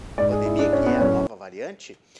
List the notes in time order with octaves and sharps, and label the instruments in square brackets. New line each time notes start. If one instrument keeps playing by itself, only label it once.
[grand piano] G#2 G#3 D5
G#4
E4
D4
C#4
B3
A2 F#3 A3 C#4